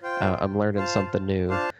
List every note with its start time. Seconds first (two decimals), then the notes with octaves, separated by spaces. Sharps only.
0.02 F4 C5 G5
0.75 F4 C5 F5 A5
1.49 D4 F4 C5 F5 A5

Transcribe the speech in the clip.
uh, I'm learning something new.